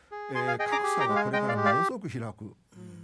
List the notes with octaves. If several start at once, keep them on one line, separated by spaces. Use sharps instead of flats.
G#4
G#4 G#5 C6
F5 G#5
G#4 D#5 G5
A#5 D6
G4
G5 A#5
G#3
F5 G#5
G#3 D#5 G5
D5 F5
G4
D5 F5